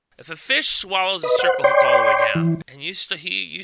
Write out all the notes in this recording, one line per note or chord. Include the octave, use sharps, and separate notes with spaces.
B4 D#5
C5 F#5
C#5 D5 G5 C6
E3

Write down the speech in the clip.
If a fish swallows a circle hook all the way down, and you st- you